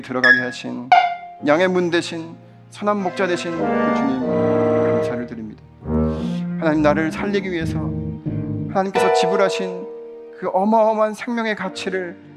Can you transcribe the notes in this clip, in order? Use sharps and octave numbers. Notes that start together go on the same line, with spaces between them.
G#6
F5
B3 C5 E5
G2 G#3 A#3 F#5 A5
A#1 A2 D3 D#3 F3 E4 B6
D#2
F3
C2
D2
E2 A2 D#3
G#1 A2 D3 D#3
A#4 B4 D5 E5 F#5 A5